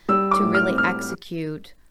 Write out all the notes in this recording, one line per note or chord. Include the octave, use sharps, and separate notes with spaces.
G3 E6
D6
A2
F6
C4
F6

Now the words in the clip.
to really execute